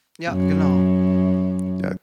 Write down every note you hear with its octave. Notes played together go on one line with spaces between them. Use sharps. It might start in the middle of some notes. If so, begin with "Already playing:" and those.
F#2